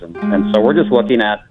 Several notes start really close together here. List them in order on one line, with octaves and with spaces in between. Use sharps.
G4 F4 G#3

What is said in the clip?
And, and so we're just looking at